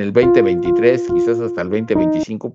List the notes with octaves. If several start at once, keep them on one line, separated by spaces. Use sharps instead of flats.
F4
F4
F4
D#4